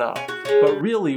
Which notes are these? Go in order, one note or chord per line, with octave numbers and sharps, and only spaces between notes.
C#4 G#5
F#4
G#3 C#4
G3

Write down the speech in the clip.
up. But really,